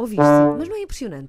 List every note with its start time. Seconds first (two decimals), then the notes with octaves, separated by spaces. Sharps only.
0.18 D3